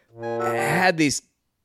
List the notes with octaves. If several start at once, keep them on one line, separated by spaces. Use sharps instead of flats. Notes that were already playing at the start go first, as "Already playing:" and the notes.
A#2
G#5
F#4 A4
G4 G5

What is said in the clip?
had these